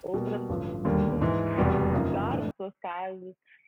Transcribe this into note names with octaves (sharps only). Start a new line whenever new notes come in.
B2 G3 A#3
A1 G2 D3 F3
E1 D#2 D3 G3 A#3
G#2 E3 G#3
F1 E2 B2 G3 B3
F#2 C#3 F3 A#3 D#4
A2 E3 A3 D4